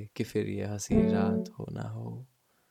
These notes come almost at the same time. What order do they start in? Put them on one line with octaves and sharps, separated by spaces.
A#3 A3 F#3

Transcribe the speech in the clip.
कि फेरि हँसी रात हो ना हो